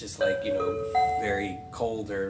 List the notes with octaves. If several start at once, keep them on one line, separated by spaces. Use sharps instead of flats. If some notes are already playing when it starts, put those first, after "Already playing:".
C#5
A4
F#5